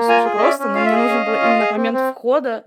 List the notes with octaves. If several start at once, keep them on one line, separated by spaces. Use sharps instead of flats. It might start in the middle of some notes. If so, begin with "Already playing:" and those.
Already playing: A#3
F4 G#5 A#5
G#4
D#5
C#4 D5 E5
C#4
F4 F5
E5
G#4 D#5 F5
C#4
C#4
F4
G#4
C4
C4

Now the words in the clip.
слушать просто, но мне нужно было именно момент входа